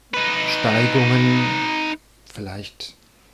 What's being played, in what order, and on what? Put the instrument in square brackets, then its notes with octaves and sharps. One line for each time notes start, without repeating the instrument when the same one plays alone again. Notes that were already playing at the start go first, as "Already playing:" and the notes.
[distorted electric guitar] D#4 B4